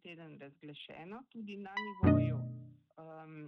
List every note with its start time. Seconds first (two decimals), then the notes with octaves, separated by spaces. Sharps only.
1.77 B5
2.03 F#2 B2 D#3 A3 D4 D#5